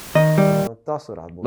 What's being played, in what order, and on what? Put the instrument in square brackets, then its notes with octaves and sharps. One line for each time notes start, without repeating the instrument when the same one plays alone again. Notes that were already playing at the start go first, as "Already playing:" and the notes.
[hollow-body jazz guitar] D#3 D#5
G3